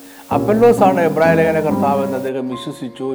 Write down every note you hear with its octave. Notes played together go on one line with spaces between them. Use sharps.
C2 A#2 G3 C#4 F4
C#2 C3 G3 C#4
F2 E3 G#3
G#2 G3 C4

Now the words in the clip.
അപ്പല്ലോസാണ് എബ്രായ ലേഖന കർത്താവ് എന്ന് അദ്ദേഹം വിശ്വസിച്ചു.